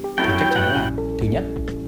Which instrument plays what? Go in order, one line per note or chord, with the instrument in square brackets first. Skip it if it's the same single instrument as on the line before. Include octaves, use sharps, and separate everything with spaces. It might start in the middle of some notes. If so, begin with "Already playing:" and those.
[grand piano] F#3 A3 C#4 E4 [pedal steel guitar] G5
[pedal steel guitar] G5
F#5
G5